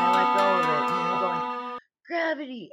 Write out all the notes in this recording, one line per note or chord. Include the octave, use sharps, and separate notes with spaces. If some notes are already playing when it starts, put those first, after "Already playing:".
Already playing: B3 A4
C#4
F4
A3
A4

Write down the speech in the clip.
I let go of it. And they're going gravity